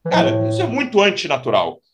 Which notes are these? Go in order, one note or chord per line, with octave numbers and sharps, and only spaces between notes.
E3
F3
A2